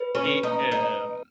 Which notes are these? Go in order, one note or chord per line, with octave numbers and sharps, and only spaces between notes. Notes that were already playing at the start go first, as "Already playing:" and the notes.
Already playing: B4
C#4
D#4
D#4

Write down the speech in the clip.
e eh,